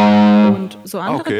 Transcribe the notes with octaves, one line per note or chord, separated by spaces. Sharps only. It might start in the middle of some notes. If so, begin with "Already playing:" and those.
Already playing: G#2